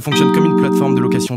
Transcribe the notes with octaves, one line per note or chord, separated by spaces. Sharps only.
F#3 A#3 D#4 G4